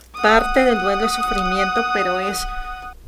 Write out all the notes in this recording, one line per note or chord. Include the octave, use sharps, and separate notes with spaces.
F#5 D#6